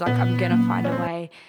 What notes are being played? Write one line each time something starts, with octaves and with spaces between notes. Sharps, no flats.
A#2 B3
F#3 A#3 C#4
C#4
C4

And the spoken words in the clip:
Like, I'm going to find a way.